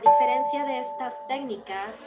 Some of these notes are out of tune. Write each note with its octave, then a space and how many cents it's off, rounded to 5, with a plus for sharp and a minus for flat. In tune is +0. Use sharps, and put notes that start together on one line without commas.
D5 -20 A5 +0